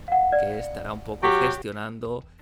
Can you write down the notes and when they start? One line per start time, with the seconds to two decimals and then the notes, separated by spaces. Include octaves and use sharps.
0.08 F5 F#5
0.32 D5
1.22 F#3 G4